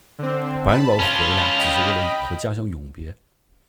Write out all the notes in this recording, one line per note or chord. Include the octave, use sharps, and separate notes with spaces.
D3 C4
A5 B5
C#4 F4
D#5 G5 B5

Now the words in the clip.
白灵宝回来只是为了和家乡永别。